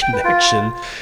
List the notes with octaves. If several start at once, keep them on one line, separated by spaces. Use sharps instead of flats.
G5
B4
F4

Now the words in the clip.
connection.